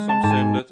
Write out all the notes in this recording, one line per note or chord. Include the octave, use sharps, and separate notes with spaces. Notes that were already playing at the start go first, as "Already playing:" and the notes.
Already playing: G#3
A5
G#2 A5
G#5